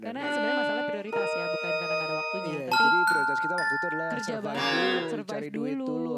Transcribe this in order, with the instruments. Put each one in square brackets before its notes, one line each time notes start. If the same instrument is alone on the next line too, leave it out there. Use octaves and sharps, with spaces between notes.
[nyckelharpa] D4
[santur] A#4 [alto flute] D#5 [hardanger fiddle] D#6
[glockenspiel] A5 F6
F#6
A6
[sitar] C#3 A#3 [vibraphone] F#4 A#4 C6